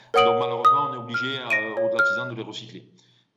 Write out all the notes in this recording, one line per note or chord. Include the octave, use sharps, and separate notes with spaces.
A#4 C#5 F#5 D#6 D7 F#7
D#6
F6
A#6 D7 D#7
C#5
F6